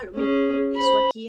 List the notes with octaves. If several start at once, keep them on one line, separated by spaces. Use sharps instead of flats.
C#4 G#4
C5 B5